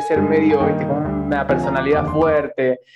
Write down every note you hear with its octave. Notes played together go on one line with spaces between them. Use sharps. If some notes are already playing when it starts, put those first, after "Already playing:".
Already playing: G#5
G2 D3 G#3
G#5
G2 D#3 A#3 D#4 G5
D2 D3 G3
D2 C3 F3 C4 F4 G#5
A#5
D6
F1 D#2 D3 D6
C6
D6
C6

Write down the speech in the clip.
ser medio, viste, con una personalidad fuerte.